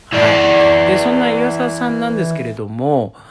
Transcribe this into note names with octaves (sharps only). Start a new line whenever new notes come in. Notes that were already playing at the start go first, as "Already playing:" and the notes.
E3 D5